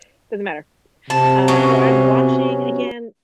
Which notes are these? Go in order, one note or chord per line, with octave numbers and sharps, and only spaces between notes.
C3 A5
B2 F#3 C#4